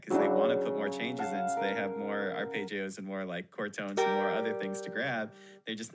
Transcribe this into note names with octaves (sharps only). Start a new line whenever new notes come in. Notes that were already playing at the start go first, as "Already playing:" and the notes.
C#3 F#3 D4 E4 F#4
F5 F#5 A5
A#4
G3 G4 A#4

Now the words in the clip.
because they want to put more changes in, so they have more arpeggios and more like chord tones and more other things to grab. They're just